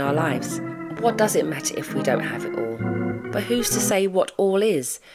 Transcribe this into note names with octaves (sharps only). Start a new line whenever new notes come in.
C3 F3 A#3 F#4
D4
C#4
D4
E4
D3 F3 A3 C4
D#4
D#4
D#4
D#3 G#3 C4 D#4
E4
F4
A2 F#3 B3 F4
F#4
F#4
F#4
G#4
B2 G#3 B3 G4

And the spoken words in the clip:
our lives. What does it matter if we don't have it all? But who's to say what all is?